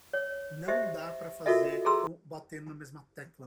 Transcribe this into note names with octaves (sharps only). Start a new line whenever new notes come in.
C#5
G4 C5 D#5 E5
F4 F#4 A4 A#4 D#5 E5
G#4 A4 A#5 C6 E6